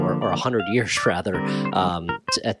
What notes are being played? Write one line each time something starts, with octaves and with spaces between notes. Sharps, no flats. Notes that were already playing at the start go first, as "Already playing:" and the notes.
Already playing: D3 F3 A#3
D5
F5
D5
D3 G3 C4 A#4
C5
A#4
A#4
C5